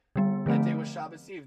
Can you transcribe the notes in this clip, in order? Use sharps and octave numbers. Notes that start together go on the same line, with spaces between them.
D3 G3 B3
D3 F3 A3 C4